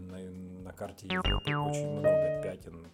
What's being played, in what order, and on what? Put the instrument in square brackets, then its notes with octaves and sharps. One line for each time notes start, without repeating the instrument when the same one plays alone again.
[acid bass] F#3
[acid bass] G1 [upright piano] F7
[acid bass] D3
[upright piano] D#5